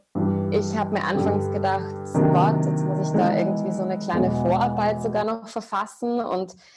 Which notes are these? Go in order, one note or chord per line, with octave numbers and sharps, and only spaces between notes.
G2 E3 G3
G2 D3 G3
C3 D#3 F#3 A#3 D4
E3 G#3 B3 E4
E2 B2 G#3 B3